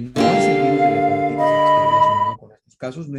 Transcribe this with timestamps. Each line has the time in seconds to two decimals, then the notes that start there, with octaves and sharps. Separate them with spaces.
0.16 D3 A#3 G4 F5
1.38 D#5 B5